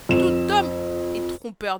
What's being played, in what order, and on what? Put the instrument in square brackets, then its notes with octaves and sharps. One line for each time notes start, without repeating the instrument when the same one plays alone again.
[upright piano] F2 E7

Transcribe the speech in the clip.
tout homme est trompeur.